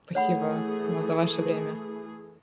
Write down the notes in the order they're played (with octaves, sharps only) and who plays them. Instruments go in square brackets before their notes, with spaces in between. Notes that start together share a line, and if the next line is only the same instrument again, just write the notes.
[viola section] E3 A3 G#4 [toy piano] C#5 F#5 B5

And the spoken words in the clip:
Спасибо за ваше время.